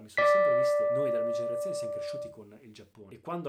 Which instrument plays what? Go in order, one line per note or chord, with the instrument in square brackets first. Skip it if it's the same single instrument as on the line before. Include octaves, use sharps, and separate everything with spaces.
[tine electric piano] D5 B6